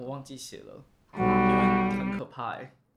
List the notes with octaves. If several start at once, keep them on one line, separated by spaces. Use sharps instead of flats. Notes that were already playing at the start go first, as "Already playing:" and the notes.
B1 G3 F#4